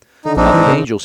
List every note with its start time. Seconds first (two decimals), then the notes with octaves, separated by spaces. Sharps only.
0.25 D3 D#4
0.37 A#1 C4 D4 D#4
0.54 E3
0.66 C#3